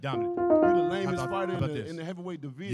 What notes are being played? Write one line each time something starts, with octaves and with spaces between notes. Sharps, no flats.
F4
F4
D#4
F4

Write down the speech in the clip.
Dominic. You the lamest about- fighter in the, in the heavyweight division.